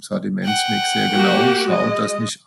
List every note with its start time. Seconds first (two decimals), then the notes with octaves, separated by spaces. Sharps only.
0.45 F#5 G5
1.11 A#3 F#4 G4
1.68 G#3 D#5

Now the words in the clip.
Sortimentsmix sehr genau schaut, dass nicht